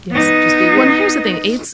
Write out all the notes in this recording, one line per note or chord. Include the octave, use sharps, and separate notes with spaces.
B3 D#4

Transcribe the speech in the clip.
Yes. Just be you. Well, and here's the thing: eights.